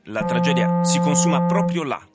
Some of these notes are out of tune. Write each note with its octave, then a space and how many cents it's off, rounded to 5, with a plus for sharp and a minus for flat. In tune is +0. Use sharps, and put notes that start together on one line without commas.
F3 -5